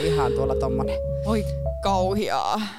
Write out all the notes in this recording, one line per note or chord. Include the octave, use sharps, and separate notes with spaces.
C#2 G#4
C3 E3 G#3 A#4
C#2 C5
C3 E3 G#3
C#2 C#5
C#3 E3
C#2
C#3 E3
C2 E5
A#2 G3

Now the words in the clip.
ihan tuolla tommonen. Oi kauhiaa.